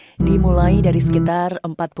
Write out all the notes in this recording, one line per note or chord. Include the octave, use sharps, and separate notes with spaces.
C2 E3 G3
C3 E3 G3
E3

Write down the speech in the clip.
dimulai dari sekitar 40